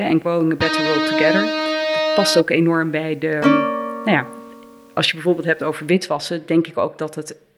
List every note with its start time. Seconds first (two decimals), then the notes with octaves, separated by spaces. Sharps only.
0.61 D#4 D#5
3.42 A#3 C#4 D5